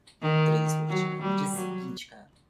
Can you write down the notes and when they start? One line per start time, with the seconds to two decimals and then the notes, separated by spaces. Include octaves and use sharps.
0.22 D#3
0.89 F#3
1.22 G3
1.55 F#3